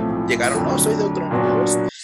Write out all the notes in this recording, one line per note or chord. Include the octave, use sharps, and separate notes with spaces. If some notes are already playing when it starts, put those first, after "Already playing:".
Already playing: B1 A2 F3 A3 C4
F2 D3 F#3 A3
A#2 F#3 B3 D4 F#4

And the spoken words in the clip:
llegaron, no, soy de otro universo,